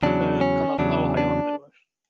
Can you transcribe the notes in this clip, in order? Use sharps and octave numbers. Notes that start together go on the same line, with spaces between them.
E2 C#3 F#3 D4
C#4
E2 C#3 F#3 D4
D4